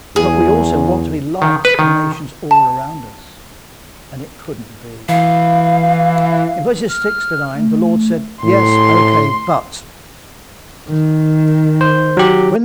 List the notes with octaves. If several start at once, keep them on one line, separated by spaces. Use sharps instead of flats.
E2 G#4
D#3
B4
D#3
A5
E3 F5
F6
A3
A2 C6
D#3
C5
F#3 G4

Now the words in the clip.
but we also want to be like the nations all around us. And it couldn't be. In verses 6 to 9, the Lord said, Yes, okay, but. When